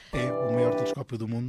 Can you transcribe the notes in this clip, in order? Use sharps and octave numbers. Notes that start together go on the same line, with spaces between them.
G2 E3 G3 D5
B4
G4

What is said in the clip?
É o maior telescópio do mundo.